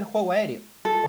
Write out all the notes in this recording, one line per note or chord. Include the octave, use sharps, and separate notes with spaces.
A4